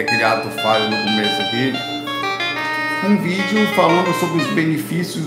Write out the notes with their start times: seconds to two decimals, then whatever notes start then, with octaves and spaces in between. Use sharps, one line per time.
0.08 G#5
0.25 G#5
0.58 F5
0.74 G5
0.91 G#5
1.07 G5
1.24 G5
1.40 G5
1.74 F5
2.07 C#5
2.23 G4
2.40 F4
2.56 D#4
3.39 C#4
3.56 C#4
3.72 G#4
3.89 A#4
4.06 C5
4.39 D#5
4.45 C#5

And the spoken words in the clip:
aquele ato falho no começo aqui um vídeo falando sobre os benefícios